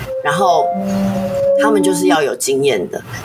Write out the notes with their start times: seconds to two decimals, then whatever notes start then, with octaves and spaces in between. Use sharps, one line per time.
0.06 C5
0.45 F5
0.73 G3
1.13 C#5
1.58 D4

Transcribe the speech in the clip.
然后他们就是要有经验的。